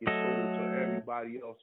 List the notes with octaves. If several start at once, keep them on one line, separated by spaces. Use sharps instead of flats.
F#3 A3 A4 D#5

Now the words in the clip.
get sold to everybody else